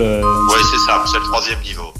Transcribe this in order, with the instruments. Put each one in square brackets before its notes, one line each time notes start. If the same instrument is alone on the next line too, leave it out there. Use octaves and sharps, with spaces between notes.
[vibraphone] D#4 C6 D#6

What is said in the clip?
euh, Oui, c'est ça, c'est le troisième niveau.